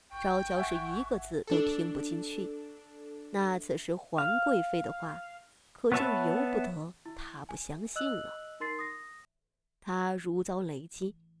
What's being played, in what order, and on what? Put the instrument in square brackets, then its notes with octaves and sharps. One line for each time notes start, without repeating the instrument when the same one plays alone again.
[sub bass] G#1 [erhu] G5 [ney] C#6
[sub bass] G#1 [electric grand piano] E5 F#5 G#5
[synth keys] D4 A4
[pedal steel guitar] F5
B3 B4 C#5 E5 A5
[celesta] E4
G#5
D#5 E6 F#6 F#7
D#4 A#4 C6 A6 C7
D#6 A#6